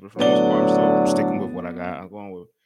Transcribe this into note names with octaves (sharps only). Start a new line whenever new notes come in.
A2 D3 F#3 B3 D4 D5 G7